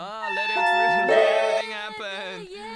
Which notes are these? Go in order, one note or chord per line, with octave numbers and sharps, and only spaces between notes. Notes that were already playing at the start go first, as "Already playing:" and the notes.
A5
F#4 F5 A#5
A4 C#5 D#5 E5 G5